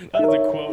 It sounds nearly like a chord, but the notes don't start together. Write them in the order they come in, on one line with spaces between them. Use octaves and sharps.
E5 D#4 A#4 C#5